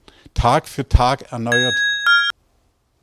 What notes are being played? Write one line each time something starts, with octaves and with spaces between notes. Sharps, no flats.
G#6
F6